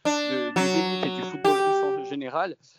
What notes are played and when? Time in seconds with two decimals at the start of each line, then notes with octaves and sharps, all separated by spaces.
0.05 D4
0.56 F#3
1.44 G4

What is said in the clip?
du Zénith et du football russe en général.